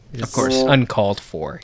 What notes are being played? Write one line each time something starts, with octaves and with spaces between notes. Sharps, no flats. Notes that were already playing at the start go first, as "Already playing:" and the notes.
C3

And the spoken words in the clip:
Of course. uncalled for.